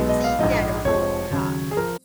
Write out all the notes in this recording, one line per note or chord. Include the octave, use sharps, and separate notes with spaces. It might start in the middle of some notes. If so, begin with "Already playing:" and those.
Already playing: B1 B2 G#3 B3
D#5
F5
A#1 G#2 F3 D#5
F1 F2 F3 G#3 C#5
D#2 C#3 F#3
G#4
F3 A#4